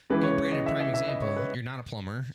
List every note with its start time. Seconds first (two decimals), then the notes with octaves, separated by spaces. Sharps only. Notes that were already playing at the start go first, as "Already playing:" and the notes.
0.10 C#2 C#3 E3 B4
0.23 C#5
0.38 C#5
0.52 D#5
0.66 E5
0.81 E5
0.94 E5
1.08 D#5
1.22 C#5
1.36 B4